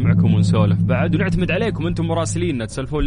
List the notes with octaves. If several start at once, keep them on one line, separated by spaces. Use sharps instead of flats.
G#1 G#2 E3 F3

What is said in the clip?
معكم ونسولف بعد ونعتمد عليكم. أنتم مراسليننا تسولفون